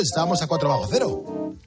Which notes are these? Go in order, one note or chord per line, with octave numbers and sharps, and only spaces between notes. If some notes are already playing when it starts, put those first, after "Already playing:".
F#1 F2 D4 C5 F5
C5 C#5 A#5
F#1 E2 F#3 D#4 G4
F#2 D3 D#3 A3 D#4